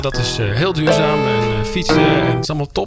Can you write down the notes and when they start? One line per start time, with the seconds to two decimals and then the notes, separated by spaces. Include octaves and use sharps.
0.12 E2 B2 G#6
0.87 G#3 A4 C5 D5 E5
1.89 B1 D#3 E3 D#4 E4 G4